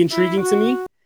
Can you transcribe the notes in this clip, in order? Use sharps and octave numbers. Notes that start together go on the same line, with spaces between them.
E4
F#4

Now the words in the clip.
intriguing to me.